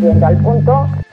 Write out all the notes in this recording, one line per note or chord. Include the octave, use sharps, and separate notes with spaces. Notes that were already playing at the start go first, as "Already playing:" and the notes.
Already playing: G#3
G2 D3